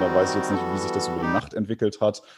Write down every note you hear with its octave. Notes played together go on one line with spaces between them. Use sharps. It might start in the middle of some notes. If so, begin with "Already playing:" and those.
Already playing: D#3 G3 C4 D#4 F#4
E3 G3 B3 F#4 A4
G3 D#4 G4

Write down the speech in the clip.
Da weiß ich jetzt nicht, wie sich das über die Nacht entwickelt hat,